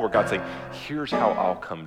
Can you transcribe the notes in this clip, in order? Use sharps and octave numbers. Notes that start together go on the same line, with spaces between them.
C2 F3 C#5 F6 G6
F#3 A3 B3 G#4 D5 D#5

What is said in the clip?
where God's saying, Here's how I'll come